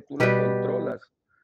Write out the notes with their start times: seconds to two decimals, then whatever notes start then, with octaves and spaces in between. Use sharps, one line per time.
0.20 B2 G3 G4 B4